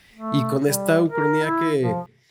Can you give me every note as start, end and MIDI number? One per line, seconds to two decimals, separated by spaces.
0.15 0.55 57
0.65 1.02 55
1.07 1.40 70
1.43 1.70 64
1.82 1.99 53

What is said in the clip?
Y con esta ucronía que,